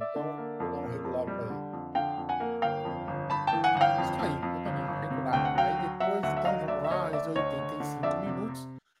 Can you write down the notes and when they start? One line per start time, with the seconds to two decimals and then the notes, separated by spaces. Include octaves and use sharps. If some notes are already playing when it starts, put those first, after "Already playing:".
Already playing: D5 E5
0.16 D3
0.38 A#3
0.60 F2
0.83 A#3
1.05 F2
1.27 G3
1.50 D3
1.73 F2
1.95 D3 F5 G5
2.18 F2
2.29 F#5 G#5
2.40 A#3
2.62 G1 F5 G5
2.85 F2
3.07 G1
3.30 G1 A5 B5
3.47 G5 A5
3.53 E3
3.64 F#5 G#5
3.75 G1 F#5
3.81 F5 G5
3.98 F2
4.20 F2
4.43 F2
4.65 G1
4.88 G1
5.10 C3
5.33 D2 G5
5.45 F#5
5.55 F#3 F5 G5
5.78 F#3
6.00 F#3 E5 F#5
6.23 D2 E5 F#5
6.37 E5
6.45 F#3 D#5 F5
6.68 D2 D5 E5
6.84 E5
6.90 D2 C#5 D#5
7.13 D2 D5 E5
7.36 D2 C#5 D#5
7.58 D2
7.80 D3
8.03 F2 D5 E5
8.26 C3
8.48 C3